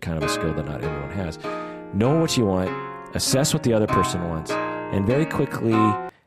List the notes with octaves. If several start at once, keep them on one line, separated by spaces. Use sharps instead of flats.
A#2 G#3 D#4 G#4
D#3 A#3 F4 G#4
F3 A#3 D#4 G#4
C#3 F3 C4 F4 G#4
C#3 F#3 C4 F4 G#4
D#3 F#3 C#4
C3 F3 G#3 D#4 F#4
A#2 F3 A#3 D#4 G#4
D#3 A#3 C#4
F3 C4 F#4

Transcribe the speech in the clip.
kind of a skill that not everyone has. Know what you want, assess what the other person wants, and very quickly,